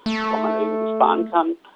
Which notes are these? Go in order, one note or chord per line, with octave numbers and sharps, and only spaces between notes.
A3